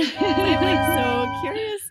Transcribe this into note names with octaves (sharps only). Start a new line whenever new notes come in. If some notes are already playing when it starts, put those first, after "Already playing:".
G#1 D#2 C#4 D#5 G5 B5